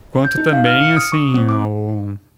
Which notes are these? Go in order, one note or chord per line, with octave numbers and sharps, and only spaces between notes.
G6
D#4
F5
F6
C#7
D#6
C#6
C4
D6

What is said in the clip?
quanto também assim, o